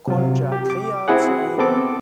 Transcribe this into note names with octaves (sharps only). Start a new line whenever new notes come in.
C3 F#3 F4
G4
D6
C4 E4 F#4 G#4 F#5
B3 C4 A4 D6